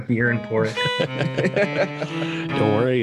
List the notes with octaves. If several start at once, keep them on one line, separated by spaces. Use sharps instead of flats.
G#3
B4
C3
D3
E3
C#3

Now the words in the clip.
beer and pour it. Don't worry,